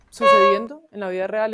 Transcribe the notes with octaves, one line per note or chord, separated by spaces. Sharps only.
C#5